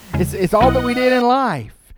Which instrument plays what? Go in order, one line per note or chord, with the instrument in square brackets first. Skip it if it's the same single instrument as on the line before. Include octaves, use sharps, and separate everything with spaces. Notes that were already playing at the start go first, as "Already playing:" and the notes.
[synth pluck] E2 C#3 G#3
[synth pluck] B1 B2 F#3 B3 E4 [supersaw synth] D#5 F#5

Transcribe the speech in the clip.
It's, it's all that we did in life.